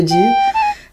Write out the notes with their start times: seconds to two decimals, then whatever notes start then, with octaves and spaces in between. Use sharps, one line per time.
0.11 G5
0.54 A5
0.62 G#5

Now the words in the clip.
a dia.